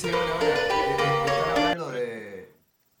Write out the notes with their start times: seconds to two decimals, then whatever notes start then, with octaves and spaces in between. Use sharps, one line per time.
0.04 A#4
0.12 A#3 B4
0.41 D4 A#4
0.56 B4
0.70 G4 B4
0.98 A#3 B4
1.27 A#3 C#5
1.56 D4 D5